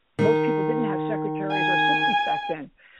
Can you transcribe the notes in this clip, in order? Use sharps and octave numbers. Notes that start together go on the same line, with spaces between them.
D#3
G#5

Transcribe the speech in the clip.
most people didn't have secretaries or assistants back then,